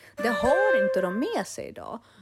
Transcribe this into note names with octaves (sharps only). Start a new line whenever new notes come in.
D5
C5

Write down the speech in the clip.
Det har inte de med sig idag.